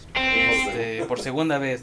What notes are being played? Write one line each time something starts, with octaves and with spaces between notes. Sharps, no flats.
C4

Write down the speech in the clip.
Este, por segunda vez.